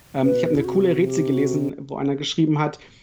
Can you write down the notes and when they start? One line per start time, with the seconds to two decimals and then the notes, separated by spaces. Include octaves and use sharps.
0.23 B2 B4
0.54 E4
0.64 C3 F#4
1.06 G4
1.33 F#4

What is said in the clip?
Ähm, ich habe eine coole Rätsel gelesen, wo einer geschrieben hat,